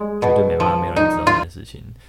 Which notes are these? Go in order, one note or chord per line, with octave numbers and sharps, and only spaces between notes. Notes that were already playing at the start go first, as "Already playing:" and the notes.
Already playing: G#3
B2
F3
D#4
F4